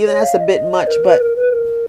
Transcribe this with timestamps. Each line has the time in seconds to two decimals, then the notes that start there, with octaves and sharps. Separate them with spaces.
0.07 C#5
0.23 F5
0.39 D#5
0.55 D#5
0.72 D#5
0.87 A#4
1.03 B4
1.19 A#4
1.36 B4
1.51 A#4